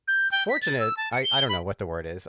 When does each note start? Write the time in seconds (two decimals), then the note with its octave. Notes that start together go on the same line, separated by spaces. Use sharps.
0.08 G6
0.32 G5
0.49 B6
0.62 A6
0.80 E6
0.97 A5
1.13 C#7
1.24 G7
1.49 B5